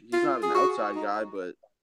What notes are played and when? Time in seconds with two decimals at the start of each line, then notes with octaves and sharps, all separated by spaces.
0.13 F4
0.43 G#4
0.54 F#4
0.96 D#4